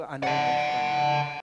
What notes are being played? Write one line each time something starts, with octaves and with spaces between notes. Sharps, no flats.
F#5 A5